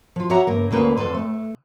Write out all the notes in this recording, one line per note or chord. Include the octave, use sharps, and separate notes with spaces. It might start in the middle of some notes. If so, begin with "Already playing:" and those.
F3 F4
F#4 G4 C#5 E5 F#5 A#5
G2 A#3 A#4
D2 C#3 A#3 B4
F2 C3 A4 B4 C5
A3